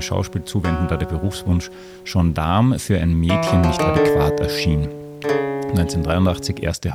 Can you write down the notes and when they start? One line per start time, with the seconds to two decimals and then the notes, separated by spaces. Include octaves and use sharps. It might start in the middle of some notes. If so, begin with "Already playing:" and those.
Already playing: F#3
0.64 F#3
3.29 E3
3.47 F#3
3.63 F3
3.79 D#3
3.96 D3
5.24 D3
5.29 C#3